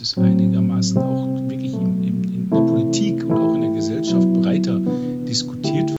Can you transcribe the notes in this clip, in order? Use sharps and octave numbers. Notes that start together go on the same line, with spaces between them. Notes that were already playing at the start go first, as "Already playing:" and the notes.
A2 F#3 C4
C3 G3 C4
B2 F#3 A3
C3 E3 A3 C4 E4
E3 A3 E4 G4
B2 F#3 B3 E4
C3 E3 B3 D4
D3 A3 E4 G4